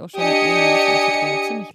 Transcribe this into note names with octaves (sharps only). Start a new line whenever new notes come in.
D4 G4 D#5 G#5 D#6 C#7